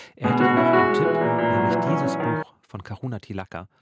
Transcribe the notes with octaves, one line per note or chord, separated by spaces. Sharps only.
B2 G#3 G#4
B2 F#4
C#4 E4
G#3 F#4
G#3
E3
A#2
A#2
F#3
E3
C#4
C#4
D#3